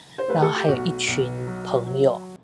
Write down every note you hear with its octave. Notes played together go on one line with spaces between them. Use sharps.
C5
A3 B4
A4
G4
B1 F#4
B1
F#3
F#3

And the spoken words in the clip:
然后还有一群朋友，